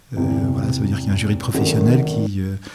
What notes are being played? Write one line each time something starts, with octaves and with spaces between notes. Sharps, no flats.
E2 C3 E3 C4
G#1 F#2 D#3 A3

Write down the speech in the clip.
voilà, ça veut dire qu'il y a un jury de professionnels qui,